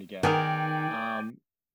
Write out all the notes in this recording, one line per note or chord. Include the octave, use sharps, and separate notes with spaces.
D#3 B3 G#4 A#4 D5 G5 G#5